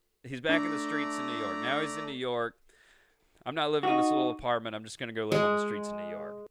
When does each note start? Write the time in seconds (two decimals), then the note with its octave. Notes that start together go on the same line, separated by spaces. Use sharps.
0.49 A3 D4 D5 A#5
3.83 D#4 F#4
5.32 G#3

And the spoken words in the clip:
He's back in the streets in New York. Now he's in New York. I'm not living in this little apartment. I'm just going to go live on the streets in New York.